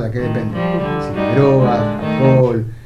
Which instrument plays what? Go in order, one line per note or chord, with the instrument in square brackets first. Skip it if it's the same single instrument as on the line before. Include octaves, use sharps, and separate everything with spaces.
[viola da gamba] A2 D#3
F3 G3
D3
F#3 G3 D#4
D3 G#3 D4
D#3 A3 D#4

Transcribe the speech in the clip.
De qué depende. Si de drogas, alcohol,